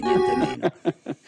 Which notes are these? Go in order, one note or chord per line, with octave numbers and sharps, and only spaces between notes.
F#4 G4 G#5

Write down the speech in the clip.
niente meno.